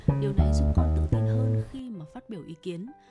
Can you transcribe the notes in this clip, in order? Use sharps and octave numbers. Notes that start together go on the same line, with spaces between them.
C#3
D2
D#2
A2